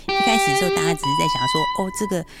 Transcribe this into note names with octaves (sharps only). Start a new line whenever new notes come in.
G4
B5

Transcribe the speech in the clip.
一开始的时候，大家只是在想说，哦，这个